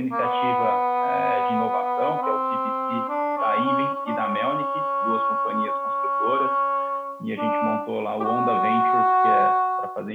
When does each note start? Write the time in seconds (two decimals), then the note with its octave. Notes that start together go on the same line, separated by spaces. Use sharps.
0.12 A#3
0.22 B3
2.22 C4
3.09 D4
3.37 C#4
3.65 C#4
3.94 C#4
4.06 D4
4.17 C#4
5.67 C#4
7.38 D4
8.20 G4
8.24 F#4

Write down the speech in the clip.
iniciativa é, de inovação, que é o CVC da Even e da Melnick, duas companhias construtoras, e a gente montou lá o Onda Ventures, que é para fazer